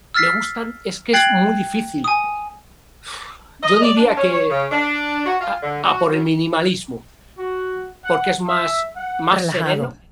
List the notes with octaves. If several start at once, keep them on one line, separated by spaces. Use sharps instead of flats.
E6 F6 A6 B6 C7
G5 F#6 G#6 A6 C7 F#7
G#5 D#6
D#5
D5
D4
C#4
C#5
C#3
D4
F#4
F4
D3
F#4
F#2
F#4
F#5
E5
F#5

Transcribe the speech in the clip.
me gustan, es que es muy difícil. Yo diría que a, por el minimalismo, porque es más, más sereno